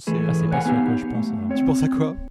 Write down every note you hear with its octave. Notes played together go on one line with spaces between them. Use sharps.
E3 A3 G#4 B4
B4 C#5 F5 F#5 G#5
B3 D#4 G4 F5
A3
C4 C#5